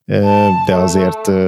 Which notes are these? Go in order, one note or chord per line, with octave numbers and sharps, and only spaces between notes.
A5
A3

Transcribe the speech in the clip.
de azért,